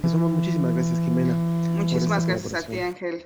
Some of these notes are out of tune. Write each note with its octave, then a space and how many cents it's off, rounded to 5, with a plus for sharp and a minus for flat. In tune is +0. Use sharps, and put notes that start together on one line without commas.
E3 +30